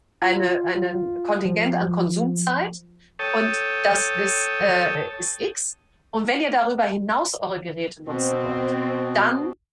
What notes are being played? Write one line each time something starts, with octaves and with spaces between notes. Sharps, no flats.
F4
F3
A4 C#5 G5 A5 D#6
B2 C4